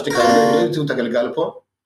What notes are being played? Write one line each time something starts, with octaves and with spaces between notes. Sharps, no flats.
A#3 D4 F4 F#4 A#4